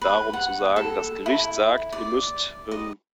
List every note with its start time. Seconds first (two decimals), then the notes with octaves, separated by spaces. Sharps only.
0.01 B4
0.33 F#5
0.76 A4
1.26 E4
1.92 D5
2.71 D#5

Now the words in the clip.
darum zu sagen, das Gericht sagt, ihr müsst ähm,